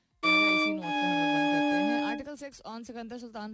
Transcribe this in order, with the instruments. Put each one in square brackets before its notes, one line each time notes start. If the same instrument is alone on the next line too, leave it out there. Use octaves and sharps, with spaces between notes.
[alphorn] D#4 [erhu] D6
[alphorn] D4 [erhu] G#5